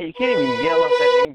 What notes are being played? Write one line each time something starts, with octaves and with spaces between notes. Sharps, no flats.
B4
B4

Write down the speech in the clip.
you can't even yell out that name